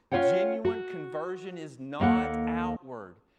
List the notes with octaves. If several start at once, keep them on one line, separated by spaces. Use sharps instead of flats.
C#4 D4 F4 C#5 F#5 G5
F#4
D#2 A#3 A4 F#5